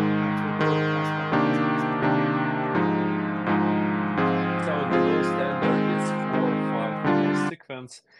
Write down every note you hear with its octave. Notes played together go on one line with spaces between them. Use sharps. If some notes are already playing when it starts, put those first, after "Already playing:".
Already playing: G#2 D#3 G#3
G#2 D#3 G#3
C3 D#3 A#3 D4 G4
C3 D#3 A#3 D4 G4
G#2 F3 G#3 D#4
G#2 F3 G#3 D#4
G#2 F3 C4 F4 G#4
G#2 F3 C4 F4 G#4
D#3 G#3 C4
D#3 G#3 C4
D3 G3 D4 F4